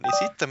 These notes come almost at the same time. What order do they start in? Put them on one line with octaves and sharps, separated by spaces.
G5 D#6 D5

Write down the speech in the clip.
niin sitten